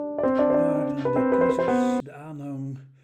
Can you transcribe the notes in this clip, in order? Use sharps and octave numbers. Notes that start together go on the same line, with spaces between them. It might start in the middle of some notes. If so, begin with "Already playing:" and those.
Already playing: D4 D5
D5
C4 C5
D4 D5
C5
D4 D5
B4
C4 C5
B4
C5
B4
C5
B3 B4